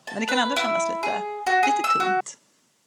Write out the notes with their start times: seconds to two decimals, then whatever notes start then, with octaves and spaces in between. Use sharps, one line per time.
0.07 A5
0.28 B4
0.56 E4
1.03 G#4
1.47 F#4
1.63 G#4
1.84 E6
2.00 F#4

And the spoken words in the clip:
Men det kan ändå kännas lite, lite tungt.